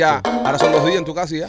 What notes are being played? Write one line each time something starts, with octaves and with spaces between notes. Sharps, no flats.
A#3 B3 D#4
F4
F4 B4 D5
D#3 C5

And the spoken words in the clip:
días, ahora son dos días en tu casa ya.